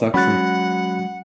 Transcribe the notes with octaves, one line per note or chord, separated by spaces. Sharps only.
F#3 G#3 C#4 F#4 F#5 B5 F#6 A6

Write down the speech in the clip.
Sachsen.